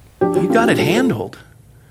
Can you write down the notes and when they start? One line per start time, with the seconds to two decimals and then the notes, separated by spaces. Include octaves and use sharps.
0.21 F3 D4 G4
0.35 D4 G4
0.50 A3 C4 F4
0.64 D4 G4
0.78 G3 F4 A4
0.97 A4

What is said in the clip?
you got it handled.